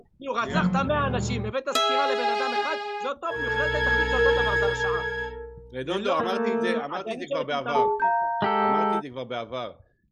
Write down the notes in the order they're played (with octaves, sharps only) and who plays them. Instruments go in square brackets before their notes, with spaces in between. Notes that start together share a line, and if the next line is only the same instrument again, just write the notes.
[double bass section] F#1 F#2 F3 F#3
D2 A#2 G3 G#3
[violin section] G#4 [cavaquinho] E5
[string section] B1 A4 A#4 G#6
[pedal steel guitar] A3 A#3
[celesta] G#4 A5
F5 A#5 G6
[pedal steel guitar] G#3 G4 A4